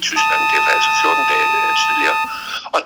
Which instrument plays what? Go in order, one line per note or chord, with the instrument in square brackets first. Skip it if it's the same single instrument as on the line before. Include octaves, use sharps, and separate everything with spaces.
[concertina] A5 D#6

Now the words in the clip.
Tyskland. Det var altså 14 dage øh, tidligere. Og